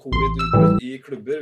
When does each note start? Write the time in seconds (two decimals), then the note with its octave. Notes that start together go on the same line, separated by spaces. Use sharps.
0.12 A1 C6
0.39 E6
0.53 A2 E3 G3